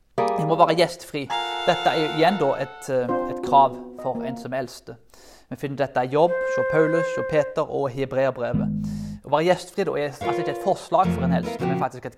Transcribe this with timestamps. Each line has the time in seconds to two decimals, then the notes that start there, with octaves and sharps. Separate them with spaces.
0.18 G3 A#3 G#4
1.30 F4 A4 A#4 F5 F#5 G#5 A#5
3.09 C4 D4 F4 C5
3.43 B3 F#4
3.99 D#5
4.15 A#3
6.27 C5
8.53 G1 D#3 G#3 B3
10.21 F4 A#4 B4 C#5 F5
11.04 F2 C3 F3 A3 A#4 C#5
11.43 B3 E4 A#4 F5
11.59 A#2 C#3 F3 E4 F#4 G4